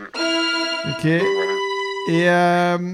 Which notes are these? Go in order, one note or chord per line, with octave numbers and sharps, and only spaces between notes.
E4 F6
G4 B5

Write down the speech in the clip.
Ok. Donc, voilà. Et, euh,